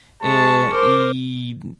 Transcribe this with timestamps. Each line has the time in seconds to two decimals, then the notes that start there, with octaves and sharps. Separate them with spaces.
0.22 G#3 A5 C#6
0.72 A#4 C5 D6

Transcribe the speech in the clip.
Eh, y